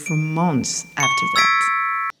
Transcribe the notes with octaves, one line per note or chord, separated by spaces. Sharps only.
D7
C#6 C#7
E6 G#6 A6 B6 D7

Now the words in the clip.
for months after that.